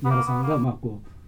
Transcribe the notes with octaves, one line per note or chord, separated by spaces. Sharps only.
B3
A#3
B3
A#3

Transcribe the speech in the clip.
井原さんがまあこ